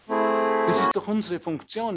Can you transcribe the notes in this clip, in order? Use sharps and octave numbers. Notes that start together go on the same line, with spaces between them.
A3 C4 E4 G#4
A#3 C#4 F#4